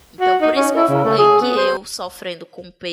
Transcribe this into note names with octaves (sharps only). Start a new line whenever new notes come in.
F#4
D#4
C#4
E4
C#3
A3
G#4
B3
C5